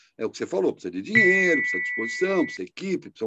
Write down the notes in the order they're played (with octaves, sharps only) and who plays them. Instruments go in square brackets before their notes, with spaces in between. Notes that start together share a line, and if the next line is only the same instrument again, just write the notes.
[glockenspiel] B6 C#7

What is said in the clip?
é o que você falou, precisa de dinheiro, precisa de disposição, precisa de equipe, precisa